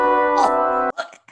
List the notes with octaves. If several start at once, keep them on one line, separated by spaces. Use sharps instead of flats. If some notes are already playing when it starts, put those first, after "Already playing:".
Already playing: D4 F#4 B4
C4 F#4 B4 E5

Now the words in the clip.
Oh,